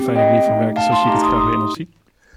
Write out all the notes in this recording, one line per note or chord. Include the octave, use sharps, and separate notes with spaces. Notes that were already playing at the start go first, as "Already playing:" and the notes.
Already playing: C4 G4
D#5 G5
A3 D#4 G4
F5 A5
A5 C6
A3 D#4 G4 A#5 D6
C6 D#6
C6 D#6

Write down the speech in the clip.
fijne manier van werken, zo zie ik het graag weer in optie?